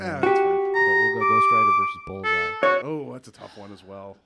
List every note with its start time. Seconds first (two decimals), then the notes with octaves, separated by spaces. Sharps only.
0.23 F#4 G4
0.75 A#5
1.21 D6
2.24 A4
2.63 F#4 C#5